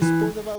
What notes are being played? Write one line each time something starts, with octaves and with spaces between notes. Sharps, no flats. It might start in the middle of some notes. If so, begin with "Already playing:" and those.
E3